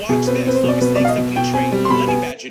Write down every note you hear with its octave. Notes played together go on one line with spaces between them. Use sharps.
B2 G#4
C4 B4
C4 B4
C5
B2
D5
B2 B4
B2 D5
F5
D#5
B2
B2 G5
C4 G#5
G3
C6
B2 B5
B3 G#5